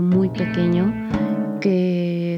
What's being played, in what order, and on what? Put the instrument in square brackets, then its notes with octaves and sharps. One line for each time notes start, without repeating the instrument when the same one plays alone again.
[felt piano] F1 [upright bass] A#1
[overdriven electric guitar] A3
[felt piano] D3 C#4 D#4 [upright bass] D#3 G#3